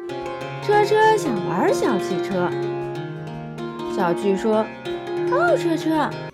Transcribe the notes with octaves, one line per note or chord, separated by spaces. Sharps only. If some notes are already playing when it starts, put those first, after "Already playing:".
Already playing: F4 G4
C3 C#4
C5
C#3 C5
A#4
F3
C5
D#3
G#4
C3
A#3 F4
F4 G4
G3
F4
C#3 G4
G#4
G#3
D#3
A#3
A#3 F4
D#4
A#3
C#4
G3
C3
G3 F4
G#4
D#3
A#4
D#3 G#4
D#3
C3 A#4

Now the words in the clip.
车车想玩小汽车。小趣说：“哦，车车，